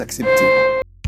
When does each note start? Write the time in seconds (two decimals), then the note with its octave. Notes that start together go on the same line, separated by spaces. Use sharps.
0.25 C5